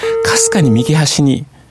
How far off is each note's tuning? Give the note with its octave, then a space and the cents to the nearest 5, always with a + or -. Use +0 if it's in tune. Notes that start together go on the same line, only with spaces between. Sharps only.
A#4 -45